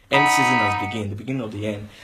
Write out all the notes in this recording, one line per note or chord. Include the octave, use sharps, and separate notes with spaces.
D#4 F#5 B5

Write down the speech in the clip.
End season has begun, the beginning of the end.